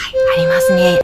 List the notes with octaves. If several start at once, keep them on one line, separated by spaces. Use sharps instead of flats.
C5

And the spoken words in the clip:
ありますね。